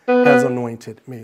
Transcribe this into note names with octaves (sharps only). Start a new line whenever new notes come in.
B3
B3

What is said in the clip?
has anointed me.